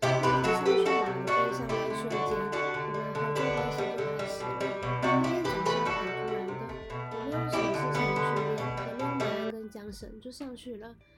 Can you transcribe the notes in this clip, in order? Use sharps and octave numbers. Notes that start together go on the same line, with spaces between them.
C3 E4 G4
C3 G4 B4
F#3 F#4 A4
A3 G4 B4
G3 F#4 A4
C3
G3 D4 F#4
C3
A3 E4 G4
D3
A3 D4 F#4
D3
G3 D4 F#4
D3
G3
D3
G3 B3 D4
D3
G3
D3
G3
B2
G3
B2
C3 D4 F#4
C3 E4 G4
E3 G4 B4
A3 G4 B4
G3 F#4 A4
C3
G3
C3
A3
B2
A3
B2
G3 E4 G4
D3
G3 B3
D3
G3
B2
G3
B2
G3 A3